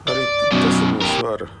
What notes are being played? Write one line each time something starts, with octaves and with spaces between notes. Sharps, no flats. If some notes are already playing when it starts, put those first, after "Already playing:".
D5
F#2 B2
G4 A#4